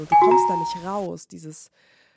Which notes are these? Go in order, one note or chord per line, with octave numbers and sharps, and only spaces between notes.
G#5
F#4
A#5